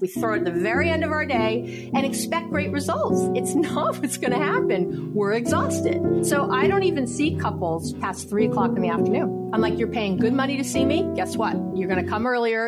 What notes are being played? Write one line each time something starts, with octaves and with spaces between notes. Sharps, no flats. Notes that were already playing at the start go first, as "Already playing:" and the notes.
B2 G3 B3 E4
F4
F4
F#2 C#3 F#3 F4
B2 G#3 B3 F4
A2 F#3 B3
G2 D3 F#3
B2 F#3 G#3 C4 F#4
B2 F#3 B3
C#3 E3 G3 G#3 C4 G4
F4
C3 D#3 G#3
G2 E3 A3 C4 E4
E4
F4
C3 E3 A3 C4 F4
G3 G4
E2 B2 G3 B3 G4
F#2 D#3 G3
F2 D3 G3 B3
C3 D#3 F#3 A#3 B3 B4
A#3 A#4
A3 A4
B2 F#3 G#3 C4 F#4
F2 C#3 E3 A3 C4 F4
B2 F#3 B3
F#2 D3 G3 A#3 E4
A2 F#3 B3 E4
F#3 F#4
F#3 F#4
F#2 D3 G3 B3 F4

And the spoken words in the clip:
We throw it at the very end of our day and expect great results. It's not what's going to happen. We're exhausted. So I don't even see couples past three o'clock in the afternoon. I'm like, you're paying good money to see me. Guess what? You're going to come earlier.